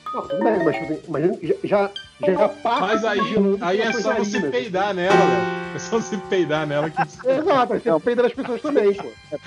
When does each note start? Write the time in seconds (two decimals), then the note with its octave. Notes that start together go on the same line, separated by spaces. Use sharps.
0.06 D#6
0.30 C#5
0.41 E4
0.60 E5
0.74 G5
1.96 G6
2.23 D4
2.36 D4
2.76 D6
2.93 E5
3.19 C#5
3.37 G3
3.90 G5
4.11 G5
4.35 A5
5.10 F3 F#4 G4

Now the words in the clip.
Não, tudo bem, mas tipo, imagina, já, já, já passa Mas aí, aí é só você narinas. peidar nela, Léo. É só você peidar nela que. Exato, aí você peida nas pessoas também, pô.